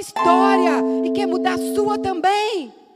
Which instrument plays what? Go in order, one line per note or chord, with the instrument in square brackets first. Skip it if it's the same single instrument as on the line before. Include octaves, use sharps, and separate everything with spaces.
[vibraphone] C4 A4 E5 [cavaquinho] A5 C6